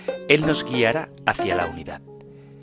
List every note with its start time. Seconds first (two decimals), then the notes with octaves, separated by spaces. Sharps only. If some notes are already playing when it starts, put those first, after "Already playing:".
0.08 C5
0.42 F3 A3 D4
0.74 A#4
1.39 F4
1.51 F4
1.61 G4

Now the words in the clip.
Él nos guiará hacia la unidad.